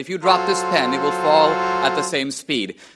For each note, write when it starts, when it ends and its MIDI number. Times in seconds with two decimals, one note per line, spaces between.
0.23 2.08 54
0.23 2.08 65
0.23 2.08 69
0.23 2.08 72